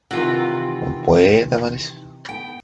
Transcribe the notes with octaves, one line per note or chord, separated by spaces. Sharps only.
C3 D#3 E3 F4 F#5
B3 G5